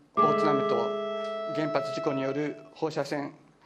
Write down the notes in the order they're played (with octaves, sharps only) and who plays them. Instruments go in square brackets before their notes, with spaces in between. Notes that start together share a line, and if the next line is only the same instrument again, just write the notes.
[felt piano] G#3 A3 G#4 [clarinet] E5 [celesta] D6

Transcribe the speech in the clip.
大津波と原発事故による放射線